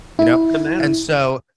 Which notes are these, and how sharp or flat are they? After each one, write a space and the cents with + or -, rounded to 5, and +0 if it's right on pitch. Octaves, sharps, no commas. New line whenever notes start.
E4 -15